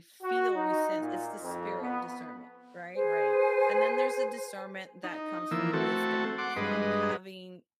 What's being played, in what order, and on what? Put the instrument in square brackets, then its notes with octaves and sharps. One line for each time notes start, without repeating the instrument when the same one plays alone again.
[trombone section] F#4
D#4
A#2
F2
B3
[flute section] G#4 B4 C5 G#5
[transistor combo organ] D#4
E3 F3 A#3 E6
A3 C4 F#4 A4
F#5 C6 D6
G2 G#3 B4 D#5